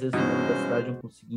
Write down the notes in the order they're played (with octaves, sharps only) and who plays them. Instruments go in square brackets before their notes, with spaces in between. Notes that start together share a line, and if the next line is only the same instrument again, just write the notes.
[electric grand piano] G2 E3 D#4 [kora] B2 [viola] G#3 C5 [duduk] C#4